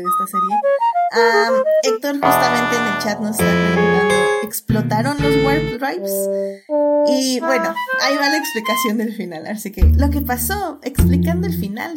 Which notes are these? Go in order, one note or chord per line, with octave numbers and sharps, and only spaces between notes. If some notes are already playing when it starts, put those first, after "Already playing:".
D#6
D#6
G#5
C#5
A#5
F5
A#4
G#4
C5
D#5
A4
E2 B2 D4
F2 E4
G#4 C#5
C5
B2 D#3 A#3
A1 D3 A4
G3
D4
E4
B5
C5
D#5
G#5
A#5
C6
D#2
F2 E3